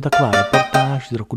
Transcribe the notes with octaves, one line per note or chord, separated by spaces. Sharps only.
D5 F5
D5 F5
D#5 G5
D#5 G5